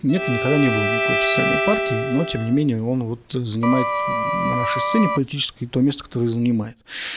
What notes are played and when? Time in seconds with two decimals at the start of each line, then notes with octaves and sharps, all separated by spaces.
0.12 G4 E5
3.63 D5 B5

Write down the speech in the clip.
нет, никогда не было никакой официальной партии, но, тем не менее, он вот занимает на нашей сцене политической то место, которое занимает.